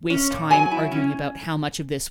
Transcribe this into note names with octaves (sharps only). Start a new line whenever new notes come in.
C#4
A#2
F#3 G#5
E4
C#4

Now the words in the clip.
waste time arguing about how much of this